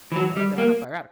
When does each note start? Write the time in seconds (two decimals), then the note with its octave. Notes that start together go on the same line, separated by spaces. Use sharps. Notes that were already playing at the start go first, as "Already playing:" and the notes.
0.12 E3
0.16 F#3
0.37 G3
0.58 A#3